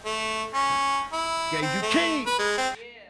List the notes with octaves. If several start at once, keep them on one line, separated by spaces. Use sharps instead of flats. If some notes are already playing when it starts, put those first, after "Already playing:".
A3
C#4
E4
C4
A3
B4
G#3
C4